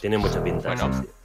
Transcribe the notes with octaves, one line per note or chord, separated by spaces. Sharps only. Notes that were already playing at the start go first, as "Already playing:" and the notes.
D#1
B2
C2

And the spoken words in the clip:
tiene mucha pinta. Bueno. sí, sí.